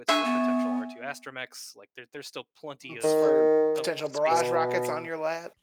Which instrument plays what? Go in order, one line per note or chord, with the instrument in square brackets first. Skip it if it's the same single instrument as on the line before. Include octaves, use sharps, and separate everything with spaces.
[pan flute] D4 [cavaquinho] E5 G#5 C#6
[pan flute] B3
[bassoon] D#3
B2